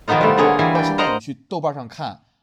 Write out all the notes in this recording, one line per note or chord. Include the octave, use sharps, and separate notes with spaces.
B2 D#3 F3 B3 D#4 F4
G3 A3
D3 A#3 G#4 C#5
E3 G3 G#5
D4 G5
A#4 C5 D#5 F#5 A#5 C6